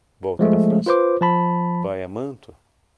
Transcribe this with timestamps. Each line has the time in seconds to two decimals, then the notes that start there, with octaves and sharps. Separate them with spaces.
0.39 F3 G#3 A3
0.86 F4 B4 C5 D6
1.21 F3 A5 B5